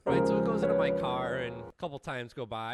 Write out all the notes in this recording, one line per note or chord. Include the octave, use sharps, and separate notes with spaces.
D#2 C#3 F3 G#3 A#4 C5
B4 C#5